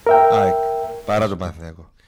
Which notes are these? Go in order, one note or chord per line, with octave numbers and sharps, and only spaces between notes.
A#4 E5 G5